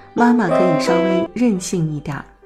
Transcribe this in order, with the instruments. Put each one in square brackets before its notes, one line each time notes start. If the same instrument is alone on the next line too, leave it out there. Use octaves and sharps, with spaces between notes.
[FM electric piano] A#3 A4
[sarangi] C4 [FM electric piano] C#5 D#5 E5
[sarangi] E4 [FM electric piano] B4